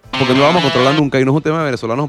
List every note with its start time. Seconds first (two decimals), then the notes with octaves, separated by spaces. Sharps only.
0.14 C3
0.35 C3
0.57 E3
0.79 F3